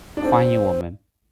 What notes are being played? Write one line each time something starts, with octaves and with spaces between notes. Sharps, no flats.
D4
C4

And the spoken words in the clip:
欢迎我们，